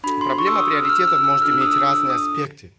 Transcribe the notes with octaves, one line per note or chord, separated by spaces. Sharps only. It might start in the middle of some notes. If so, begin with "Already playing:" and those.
D4 F#4 A4 B5
C6
C#6
E6
D#6
F6
E6
F6
E6
E6
D4 F4 A4 F6
E6
D#6
E6
D#6